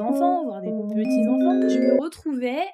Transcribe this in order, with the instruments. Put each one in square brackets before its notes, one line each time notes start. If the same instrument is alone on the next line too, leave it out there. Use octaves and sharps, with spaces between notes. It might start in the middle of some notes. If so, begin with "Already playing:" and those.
Already playing: [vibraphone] D#5
[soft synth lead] C#4
A3
G#3
A3
[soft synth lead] C4 [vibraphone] D#5
[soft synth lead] A3
C4
[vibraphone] F#4
G#4
A4
C5
C#5